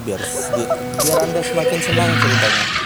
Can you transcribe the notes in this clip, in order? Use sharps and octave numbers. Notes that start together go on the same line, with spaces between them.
B3
A2 A#3 C4